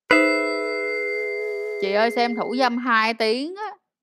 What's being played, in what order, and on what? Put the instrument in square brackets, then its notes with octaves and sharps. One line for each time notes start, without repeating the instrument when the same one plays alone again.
[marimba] D#4 C5 [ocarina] G#4 [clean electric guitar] B4 E5 [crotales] C7